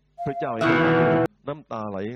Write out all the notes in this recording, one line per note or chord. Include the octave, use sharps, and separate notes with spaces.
F5
B2 D#3 E3 E4 E5 F#5 C#6